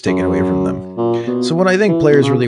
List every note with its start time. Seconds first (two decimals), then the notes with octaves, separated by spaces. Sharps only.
0.07 F#2
0.97 A#2
1.28 B2
1.88 E3
2.11 B2
2.22 C#3